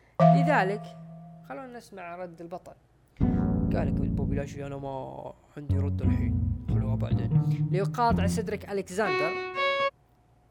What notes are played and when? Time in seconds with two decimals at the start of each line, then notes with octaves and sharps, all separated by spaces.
0.20 E3 E5 F5
3.20 E1 A1 F#2 B3
5.69 F#2
6.03 B1 F2 A2 B3
6.69 A#1 A2
7.11 A1 G2 A#2
7.31 D3 D#3
8.10 F#1 F2 G#2 F3
9.04 F#4
9.55 C#5